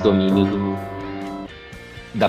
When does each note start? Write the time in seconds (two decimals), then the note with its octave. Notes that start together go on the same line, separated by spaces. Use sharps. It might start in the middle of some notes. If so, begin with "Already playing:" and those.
Already playing: F#2
0.31 G2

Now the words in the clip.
domínio do, da